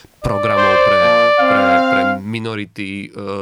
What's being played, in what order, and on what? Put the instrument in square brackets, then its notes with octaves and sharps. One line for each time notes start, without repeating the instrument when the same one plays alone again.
[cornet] D5
[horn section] C5
A#2 F3
C4 F5